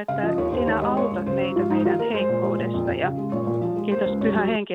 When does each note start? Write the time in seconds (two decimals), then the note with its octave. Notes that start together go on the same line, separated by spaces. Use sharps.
0.08 C#3 F5
0.23 F3 D#5
0.38 D#2 C#5
0.52 D#2 C5
0.67 D#3 C#5
0.81 G#3 D#5
0.96 A#3 C#5
1.11 C#2
1.26 C#3 C5
1.41 F#3
1.55 G#2 F4
1.70 G#2 D#4
1.85 D#3 F4
1.99 A#3 A#4
2.14 G#3 C5
2.29 A#2
2.43 G#3
2.59 A#2
2.74 F2
2.88 F2
3.03 C#3
3.18 G#3
3.32 A#2 C#5
3.47 A#2
3.61 F3
3.76 G#3
3.91 A#3 C5
4.06 C#2
4.21 C3 C#5
4.35 F#3